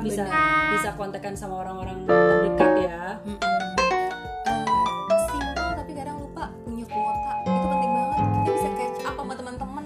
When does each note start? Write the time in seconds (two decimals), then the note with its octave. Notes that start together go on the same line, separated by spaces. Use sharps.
0.31 D#4 D#6
2.09 F3 A4 D5 F5
2.60 D#4 F#4 C#5 G#5
3.42 F5
3.60 F#5
3.78 C5
3.91 F#4
4.11 F#5
4.46 G5
4.67 B5
4.86 D6
5.10 E5
5.28 B4
5.41 G#5
5.56 F5
6.90 G#5
7.46 F#3 C5
8.17 E2 G#2 D3
8.46 G4 A4 B4